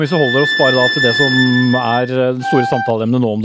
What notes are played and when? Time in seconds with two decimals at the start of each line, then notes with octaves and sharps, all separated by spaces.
0.10 A6
2.41 G5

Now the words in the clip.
Hvis vi holder oss bare til det som er eh, det store samtaleemnet nå om